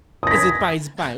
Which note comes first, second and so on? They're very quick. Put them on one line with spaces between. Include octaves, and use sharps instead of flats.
D#6 A#6 B6 G#6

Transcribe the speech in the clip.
一直拜一直拜？